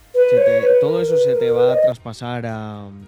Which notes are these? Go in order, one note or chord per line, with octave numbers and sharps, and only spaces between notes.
B4
C#5
B4
A#4
B4
B4
A#4
B4
D#5